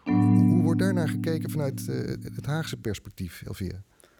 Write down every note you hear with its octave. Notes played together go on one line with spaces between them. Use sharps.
A2 F#3 B3 D4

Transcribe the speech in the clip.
Hoe wordt daarnaar gekeken vanuit uh, het Haagse perspectief, Elvira?